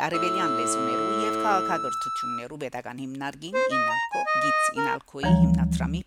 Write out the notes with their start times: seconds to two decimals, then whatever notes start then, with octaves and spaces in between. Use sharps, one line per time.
0.14 A2 E6
3.54 C5
3.71 D#5
3.89 A#5
4.12 G#5
4.26 D#5
4.41 D#5
4.77 A#4
5.23 D2 E3 F3 G3 C#5 A#5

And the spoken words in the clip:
արևելյան լեզուներու եւ քաղաքագործություններու pedagogan հիմնարկին Ինալկո գից Ինալկոյի հիմնադրամի